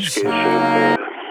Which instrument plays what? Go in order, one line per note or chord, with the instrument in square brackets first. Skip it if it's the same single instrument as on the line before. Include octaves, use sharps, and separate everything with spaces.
[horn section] C#3 F#3 A#3 D#4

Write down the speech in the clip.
És később